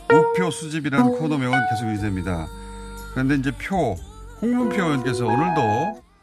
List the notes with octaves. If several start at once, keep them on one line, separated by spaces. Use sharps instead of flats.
A#4
B3
F#5
B3 F4 B4
F#4
G#5 A#5 G6 G#6
E5 F#5